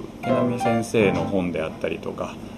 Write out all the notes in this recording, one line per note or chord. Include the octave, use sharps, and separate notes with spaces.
F5
A2 E3 G3 B3 C5 E5
G5
D5 F5
G2 D3 A3 C4